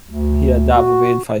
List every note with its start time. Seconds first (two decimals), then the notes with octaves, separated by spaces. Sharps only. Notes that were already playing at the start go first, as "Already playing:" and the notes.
0.07 D2
0.70 F#4